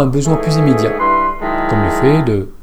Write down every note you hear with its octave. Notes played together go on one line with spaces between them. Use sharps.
G#2 D3 E3 A3 G#4
G2 E4 B4 C6
D#3 F#3 G#3 E4 G#4 A5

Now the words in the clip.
un besoin plus immédiat, comme le fait de